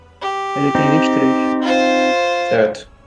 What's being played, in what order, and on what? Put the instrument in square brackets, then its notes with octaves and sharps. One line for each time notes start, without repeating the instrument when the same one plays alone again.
[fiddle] G4
[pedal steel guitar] C4 D#4
[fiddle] F4 C5